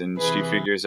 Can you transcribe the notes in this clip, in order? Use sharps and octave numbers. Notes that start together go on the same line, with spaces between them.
C3 E3 G#4 B4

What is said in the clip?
and she figures